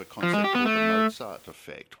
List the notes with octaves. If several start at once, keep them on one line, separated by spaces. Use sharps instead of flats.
F3
G#3
G4
B3
A3